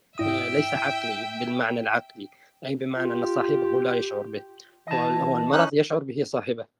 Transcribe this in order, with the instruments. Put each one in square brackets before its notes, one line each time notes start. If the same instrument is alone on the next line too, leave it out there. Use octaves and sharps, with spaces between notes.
[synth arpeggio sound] G#2 E4 D#6 [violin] E5 G5
[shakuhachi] F4 [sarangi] G4
[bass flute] E3 [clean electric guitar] D#5 A5
[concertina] C#4 D#4 F#6